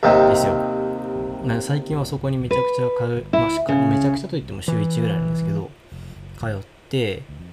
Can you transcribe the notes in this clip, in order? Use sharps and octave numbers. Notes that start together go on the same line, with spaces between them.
D#2 C3 D#3
B4
E4
C#3
E3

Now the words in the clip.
ですよ。な最近はそこにめちゃくちゃ通う、まあしかめちゃくちゃといっても週1ぐらいなんですけど 通って